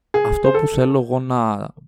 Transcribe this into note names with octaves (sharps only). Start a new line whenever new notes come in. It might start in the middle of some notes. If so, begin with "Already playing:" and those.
G#4
C5
A4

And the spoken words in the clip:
αυτό που θέλω εγώ να